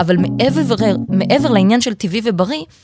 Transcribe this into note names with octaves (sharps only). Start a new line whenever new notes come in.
B2 G#3 C#4
C#3 F#3 C#4
A#2 A#3 C#4
C#3 F#3 A#3
B2 A#3 C#4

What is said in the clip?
אבל מעבר, מעבר לעניין של טבעי ובריא,